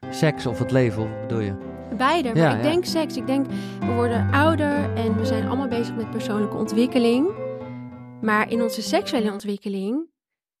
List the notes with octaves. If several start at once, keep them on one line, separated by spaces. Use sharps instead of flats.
C3 G4
E2
C4
C3
C3 C4
G3 B3
E2 C4
G3
G3
B2
G3 E4
B2
G3
G2 F4
G2
B3
G3
B3
G2 A3
G2
D4
C4
G3
B2 D4
B2
C4
A3
B2 E4
F4
A3
A4
B2
C5
B2
B2
G3
G3 C5
G3
D5
G3